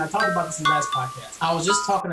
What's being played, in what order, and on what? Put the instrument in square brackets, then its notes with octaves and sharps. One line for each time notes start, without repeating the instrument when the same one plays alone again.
[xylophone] D#5 E6 G6
C#6 D6 F#6 C7
D6
B5 D#6 F6